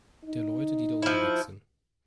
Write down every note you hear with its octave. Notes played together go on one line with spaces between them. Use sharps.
D#4
F3 E4